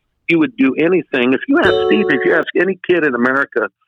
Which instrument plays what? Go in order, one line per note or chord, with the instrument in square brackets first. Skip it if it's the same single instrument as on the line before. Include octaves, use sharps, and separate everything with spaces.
[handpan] F#4 [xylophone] A4 C#5 E6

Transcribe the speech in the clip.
you would do anything. If you ask Steve, if you ask any kid in America,